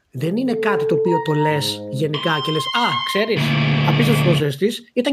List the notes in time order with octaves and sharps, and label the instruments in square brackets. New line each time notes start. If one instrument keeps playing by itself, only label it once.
[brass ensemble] G1
A4
A#5
G#2
[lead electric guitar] C6
D2 A#2